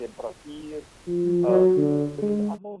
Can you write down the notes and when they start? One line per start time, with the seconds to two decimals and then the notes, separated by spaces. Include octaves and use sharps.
1.08 F3
1.48 F#3
1.77 D3
2.22 G#3